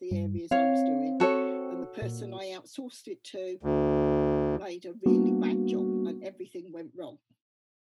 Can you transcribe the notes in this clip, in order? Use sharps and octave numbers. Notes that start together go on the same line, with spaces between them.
G2
C4 C#5 F5
F#4 A4 C#5
A#2
D2
G3 A#3 B3 D4 F#4